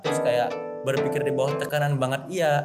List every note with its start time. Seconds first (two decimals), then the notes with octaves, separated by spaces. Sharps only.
0.04 D#3 E3 B3 C#4 D4 G#4
0.50 A4 D5
0.97 F2 D3 A3
1.48 E3 C4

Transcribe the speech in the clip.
Terus kayak berpikir di bawah tekanan banget iya.